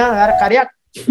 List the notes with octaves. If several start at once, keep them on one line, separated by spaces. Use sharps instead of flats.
E5
F#5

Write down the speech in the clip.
Eu era careca.